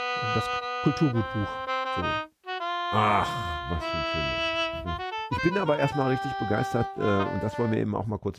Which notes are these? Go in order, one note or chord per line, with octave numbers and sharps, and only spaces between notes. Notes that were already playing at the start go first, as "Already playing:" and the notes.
Already playing: B3
B3
C4
C4
C4
D#4
F#4
F4
E4
F4
F#4
A4
B4
C5
B4
A#4
A4
G4
F4
D#4
D4
D4